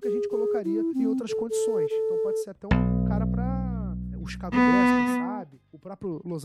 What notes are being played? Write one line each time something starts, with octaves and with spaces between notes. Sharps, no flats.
G#4
G#4
E4
C4
A4
A4
A4
B1
B3